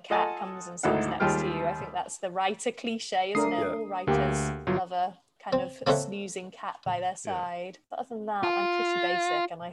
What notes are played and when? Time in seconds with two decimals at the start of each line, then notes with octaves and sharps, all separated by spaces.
0.10 F4 A4 D#5 F#5 G#5 A5
0.83 G#1 D2 D#4 E4 A4 F#5
1.20 D#2 G3 G#3 F4 G5 F6
3.35 A3 D4 A#4 D#6 C7
4.07 D2 A#3 G4
4.67 G1 F#3 F4
5.53 C4
5.87 A#3 C4 A4 C#5 E5 F#5
8.43 F4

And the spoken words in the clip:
cat comes and sits next to you. I think that's the writer cliche, isn't it? Yeah. All writers love a kind of snoozing cat by their side. Yeah. But other than that, I'm pretty basic, and I